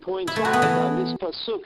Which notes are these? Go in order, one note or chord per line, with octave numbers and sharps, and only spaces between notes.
E4
A3
F#4
B3
E3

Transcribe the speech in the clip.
points out on this pasuk